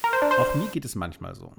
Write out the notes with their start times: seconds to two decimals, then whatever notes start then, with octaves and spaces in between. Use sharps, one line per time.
0.04 A#4
0.13 C5
0.22 D4
0.31 C5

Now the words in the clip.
auch mir geht es manchmal so.